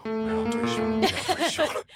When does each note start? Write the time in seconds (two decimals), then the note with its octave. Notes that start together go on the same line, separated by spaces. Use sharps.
0.05 A3
0.29 A4
0.45 A#3
0.63 A#2
0.77 A3